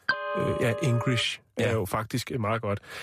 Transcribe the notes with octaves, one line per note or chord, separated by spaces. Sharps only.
G#4 D5 C6 G6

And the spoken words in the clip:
øh, ja, English ja. Er jo faktisk øh, meget godt.